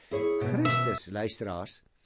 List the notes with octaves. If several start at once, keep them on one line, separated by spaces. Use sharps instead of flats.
E4 G#4 C#5
B2
E5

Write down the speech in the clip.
Christus, luisteraars,